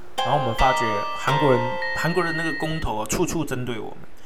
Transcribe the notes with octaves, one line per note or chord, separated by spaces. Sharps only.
C5 G5 G#5 G7
A#4 D5 D#5 B6 E7
A#4 C5 A5
A#6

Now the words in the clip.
然后我们发觉韩国人、韩国人那个工头啊，处处针对我们。